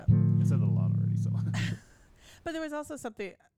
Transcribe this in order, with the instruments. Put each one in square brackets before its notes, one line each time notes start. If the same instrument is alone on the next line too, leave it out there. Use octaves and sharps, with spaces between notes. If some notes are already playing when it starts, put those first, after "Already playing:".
[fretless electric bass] A2 D3 F3 A3